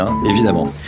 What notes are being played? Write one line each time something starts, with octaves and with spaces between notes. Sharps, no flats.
A3 B5
C#3
A5
A3
G5
C#3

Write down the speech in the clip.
hein, évidemment.